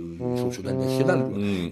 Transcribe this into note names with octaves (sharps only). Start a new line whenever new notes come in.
B2
C3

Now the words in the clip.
et son journal national. Mm.